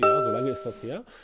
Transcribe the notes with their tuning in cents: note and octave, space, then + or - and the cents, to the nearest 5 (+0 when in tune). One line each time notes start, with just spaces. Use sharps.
G4 +0 D#5 +0 E6 +25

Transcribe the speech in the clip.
Ja, so lange ist das her.